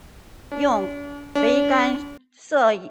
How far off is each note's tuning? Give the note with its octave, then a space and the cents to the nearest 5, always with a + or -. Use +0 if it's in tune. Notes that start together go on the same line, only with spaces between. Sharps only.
D4 -45
D4 -45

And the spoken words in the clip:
用肥甘设